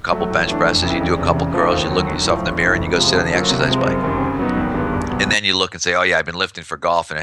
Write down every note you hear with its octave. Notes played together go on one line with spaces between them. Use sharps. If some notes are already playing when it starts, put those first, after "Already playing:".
F#3 A3
A2
E3 A3 D4
F1
F2 C#3 E3
E1
E2 C3
C#3
F3 A3 C4 D#4
D#2
D3 F#3
B1
A2 F3
G1
F2 C3 E3 A3
C#2
C3 F3 G#3
D3
F#3 A#3 C#4 F4
C3
F3 G#3 C4
F#1
F#2 D#3 G3 C4
C#3
F#3 B3 D#4
G#1
G2 D#3 G#3 B3
C2
B2 F#3 B3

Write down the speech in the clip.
couple bench presses, you'd do a couple curls, you'd look at yourself in the mirror, and you go sit on the exercise bike. And then you look and say, "Oh yeah, I've been lifting for golf, and it